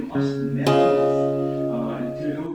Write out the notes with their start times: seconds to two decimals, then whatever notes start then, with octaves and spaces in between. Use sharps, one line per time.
0.15 C#3
0.67 C#3 C#4 F4 D#5